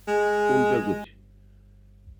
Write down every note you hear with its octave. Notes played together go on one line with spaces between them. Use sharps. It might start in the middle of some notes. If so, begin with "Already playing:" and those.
G#3